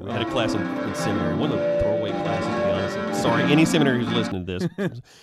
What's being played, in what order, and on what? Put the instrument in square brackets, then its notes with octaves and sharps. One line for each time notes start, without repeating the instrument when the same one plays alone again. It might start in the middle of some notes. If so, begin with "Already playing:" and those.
[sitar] A2 [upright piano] F4
[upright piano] E4
[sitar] C3 [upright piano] D4
[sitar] A2 [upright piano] C4
[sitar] F2
G2
A2
D3
C3 E3
[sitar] D3 [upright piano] A#3
[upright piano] E3
D3
[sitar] E2 [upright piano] F3
[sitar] G2 [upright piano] F3
[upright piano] E3
[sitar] A2
[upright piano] F3
[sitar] A#2 [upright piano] A3
[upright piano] G3
F3
[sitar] A2 [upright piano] F3
[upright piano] G3
[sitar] A2
[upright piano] A3
[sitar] G2
[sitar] F2 [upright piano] E4
[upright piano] D4
C4
A#3
A3
[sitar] F2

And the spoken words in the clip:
We Oh. had a class in, in seminary. One of the throwaway classes, to be honest. Sorry, any seminary who's listening to this.